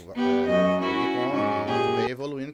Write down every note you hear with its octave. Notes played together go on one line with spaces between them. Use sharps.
B3 G4
F#2 D#5
C#4 E4 F#4
G#2 C#4
A#2 G4 G#4